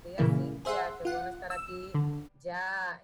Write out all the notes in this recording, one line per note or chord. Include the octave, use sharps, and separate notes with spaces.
A#2 C#3 E3 A#3 E4
G#4 C5 E5 F#5 C6
F4 F#5
E6
D3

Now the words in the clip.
días, Cintia, qué bueno estar aquí ya